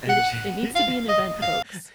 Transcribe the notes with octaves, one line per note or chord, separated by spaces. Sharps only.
F#5
F5
D#5
F5